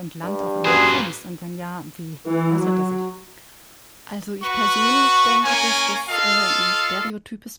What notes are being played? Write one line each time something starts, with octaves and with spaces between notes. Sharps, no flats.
G2
F#2 A#3 G#4 B4 C5
E3
F#3
F#4 B4 C#6
A#3 C#4 C#5 G#5
F4 A4 D#5 F5